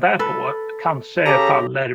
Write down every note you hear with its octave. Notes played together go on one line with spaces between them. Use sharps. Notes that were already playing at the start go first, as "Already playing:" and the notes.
A4 B4
C#3 G4 A4 A#5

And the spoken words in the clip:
därpå. Kanske faller